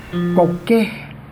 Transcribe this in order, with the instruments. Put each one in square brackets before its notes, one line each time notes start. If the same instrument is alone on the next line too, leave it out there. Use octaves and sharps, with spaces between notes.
[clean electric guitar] F3